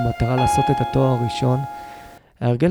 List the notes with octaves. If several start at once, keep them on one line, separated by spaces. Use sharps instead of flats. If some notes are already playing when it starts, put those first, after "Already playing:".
Already playing: F5
G#5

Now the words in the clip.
מטרה לעשות את התואר הראשון, ההרגל